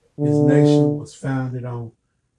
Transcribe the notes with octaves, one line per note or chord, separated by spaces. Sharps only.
D3